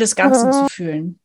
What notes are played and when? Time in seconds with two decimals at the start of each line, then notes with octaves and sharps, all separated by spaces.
0.23 C#4
0.30 C4
0.37 A#3
0.44 C4
0.52 C#4